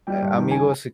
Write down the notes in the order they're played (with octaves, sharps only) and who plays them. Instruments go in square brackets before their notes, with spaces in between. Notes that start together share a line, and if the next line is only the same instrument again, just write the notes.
[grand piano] G3 G5
G2
D#3
G#5